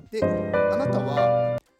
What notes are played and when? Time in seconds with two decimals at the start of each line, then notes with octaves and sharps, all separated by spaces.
0.22 G2 F3 G#3 C5 D#5
0.53 B4 D5
0.85 B2 G3
1.17 D5 F5